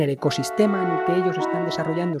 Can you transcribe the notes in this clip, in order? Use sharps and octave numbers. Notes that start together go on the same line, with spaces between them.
F#4 A4 E5 F5
D#4 E4 E5 A#5